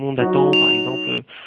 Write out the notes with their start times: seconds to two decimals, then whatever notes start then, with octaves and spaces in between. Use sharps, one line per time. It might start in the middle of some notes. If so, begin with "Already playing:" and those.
0.19 F#3 D#4 F#4
0.53 F7